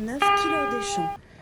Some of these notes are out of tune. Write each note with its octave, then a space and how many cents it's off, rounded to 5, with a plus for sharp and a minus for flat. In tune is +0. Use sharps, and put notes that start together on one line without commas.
G4 +45